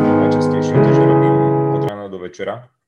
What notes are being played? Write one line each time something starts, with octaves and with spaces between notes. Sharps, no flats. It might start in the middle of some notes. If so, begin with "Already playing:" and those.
Already playing: G#2 D#3 G#3 B3
C#3 E3 G#3